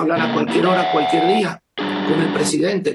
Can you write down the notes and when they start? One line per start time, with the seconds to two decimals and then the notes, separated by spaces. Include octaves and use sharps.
0.16 C3 A3 A#3
0.48 A#3 E4 G4
0.64 C#5 E5 F#5
1.79 F#3 G3 D4 G#4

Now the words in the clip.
hablar a cualquier hora, cualquier día con el presidente,